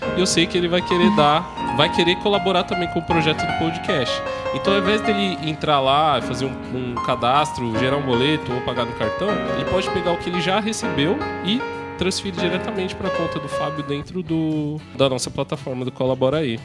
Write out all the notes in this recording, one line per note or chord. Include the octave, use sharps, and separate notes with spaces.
D#2 D#3 G#3 C5
A#5
C6
A#5
C6
D#2 C#3 F3 A#5
G#5
A#5
G#5
F5
F5
F#2 C#3 F#3 A#3 G#5
F5
F#5
D#5
C#5
C5
C5
F#2 C#3 G#3 C#5
D#5
F5
D#2 C#3 G#3
C6
A#5
F2 C3 D#3 C#5
A#4
G#4
A#4
C#5
C2 C3 F#3 A#3 D#5
C#5
C5
G#4
G#4
G#4
F#2 F3 G#3 A#4
G#4
A#4
F2 C3 F3 G#3
C#5
C5
C#5